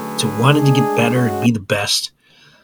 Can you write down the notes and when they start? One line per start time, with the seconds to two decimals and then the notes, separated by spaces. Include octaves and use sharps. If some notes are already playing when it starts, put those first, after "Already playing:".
Already playing: D3 F#3 A3 C#4 G#4 B4
0.48 G#3 D4 G#4
1.13 G#3 C#4 F#4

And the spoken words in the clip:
to wanting to get better and be the best,